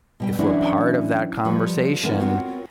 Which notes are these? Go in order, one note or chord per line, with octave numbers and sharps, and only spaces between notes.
B2 G3 G5
E3 F#3 C#4 D4 E4
F3 G3 B4 C#5
D3 E3 B3 C#4 A#4
B3 C4 F4 F#4 A#4 C#5